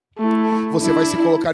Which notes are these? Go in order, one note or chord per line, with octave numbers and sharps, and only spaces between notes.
A3 E4
D4 E4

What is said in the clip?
Você vai se colocar